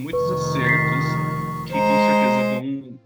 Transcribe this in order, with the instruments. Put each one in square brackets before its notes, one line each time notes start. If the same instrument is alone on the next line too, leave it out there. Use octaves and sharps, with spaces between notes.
[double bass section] F1 D#3 [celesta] B4 [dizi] C#6
[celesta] A6 B6 C7
[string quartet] G#3 C5 [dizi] A#5